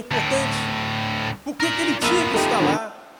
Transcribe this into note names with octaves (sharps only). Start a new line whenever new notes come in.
D2 A2 A5
A#4 D5
A#1 F3 A#3 B3 E6
A3 D#4 G4
D3 D#3